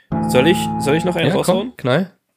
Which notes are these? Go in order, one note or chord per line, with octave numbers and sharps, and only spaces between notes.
D2 A2 E3 G#5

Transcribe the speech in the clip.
Soll ich, soll ich noch einen ja, raushauen? komm, knall.